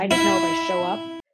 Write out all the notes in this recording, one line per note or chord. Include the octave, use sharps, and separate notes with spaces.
E4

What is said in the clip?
I just know if I show up